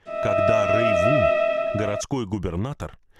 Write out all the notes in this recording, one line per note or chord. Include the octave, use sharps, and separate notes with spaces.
D#5 E5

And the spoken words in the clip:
когда Рейвун, городской губернатор,